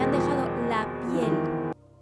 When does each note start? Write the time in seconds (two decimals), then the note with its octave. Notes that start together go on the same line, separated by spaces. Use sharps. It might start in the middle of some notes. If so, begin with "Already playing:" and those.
Already playing: E2 B2 D#3 G#3 C4
0.13 F3
1.06 F3
1.14 E3
1.22 D#3
1.32 E3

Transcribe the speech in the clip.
han dejado la piel